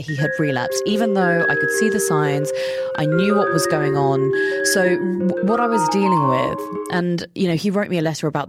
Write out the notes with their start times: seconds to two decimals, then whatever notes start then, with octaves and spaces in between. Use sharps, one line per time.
0.08 A#6
0.18 C5 G#6
0.36 C5
0.53 C5
0.70 G4
0.88 C5
1.05 G4
1.22 D#4 G#6
1.40 A#4 G#6
1.57 A#4 G#6
1.74 G4
1.92 A#4
2.09 G4
2.26 C5
2.43 C5
2.60 C5
2.78 C5
2.95 C5 G6
3.12 G4 F6
3.30 C#5 D#6
3.42 G#6
3.47 F4 G6
3.65 F4 A#6
3.82 G4
3.99 G4
4.16 G4
4.33 D#4 G#6
4.47 C#5 A#6
4.60 G#6
4.68 D#4
4.85 F4
5.02 F4
5.20 C5
5.37 A#4 G6
5.49 D#6
5.54 D#4 F6
5.72 D#4 A#5
5.88 D#4 G#5
6.02 A#5
6.06 D#4 C6
6.17 C#6
6.23 C#5 C6
6.41 D#4
6.58 G#4
6.75 G#4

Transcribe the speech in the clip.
he had relapsed, even though I could see the signs, I knew what was going on. So what I was dealing with, and you know, he wrote me a letter about